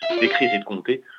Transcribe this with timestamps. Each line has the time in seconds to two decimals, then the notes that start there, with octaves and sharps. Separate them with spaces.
0.03 E5
0.10 F4
0.17 D5
0.25 G4
0.32 F5